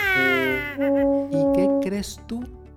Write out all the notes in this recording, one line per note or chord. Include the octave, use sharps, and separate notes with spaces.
C3
C#4
C#4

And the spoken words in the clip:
¿Y qué crees tú